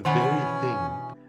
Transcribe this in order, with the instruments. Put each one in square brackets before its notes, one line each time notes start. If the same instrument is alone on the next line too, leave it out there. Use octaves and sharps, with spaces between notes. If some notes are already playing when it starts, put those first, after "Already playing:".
[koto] B2 E3 B3 [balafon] D#3 F#5 B5 [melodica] C#4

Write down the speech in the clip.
very thing